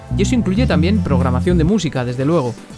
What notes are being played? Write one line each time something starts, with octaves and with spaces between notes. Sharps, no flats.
B1
E1
D2
F2
F2
C2